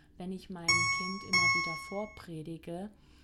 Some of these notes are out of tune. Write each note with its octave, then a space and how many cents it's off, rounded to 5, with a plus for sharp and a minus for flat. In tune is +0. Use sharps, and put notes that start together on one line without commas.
C#6 -10
C#6 -25